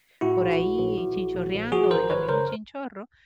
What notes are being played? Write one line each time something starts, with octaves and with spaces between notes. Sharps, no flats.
A2 E4 F#4
A#1
A#1
A#1
F3
A#1
A#1
A#1
F3 F#4 G#4
G#1 A#4 C5
F#2 B4 C#5
C#3 A#4 C5